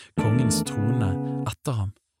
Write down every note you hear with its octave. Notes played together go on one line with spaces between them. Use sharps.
E2 D#3 A3 D4 A#4 D5
C#3 B3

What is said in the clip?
kongens trone etter ham.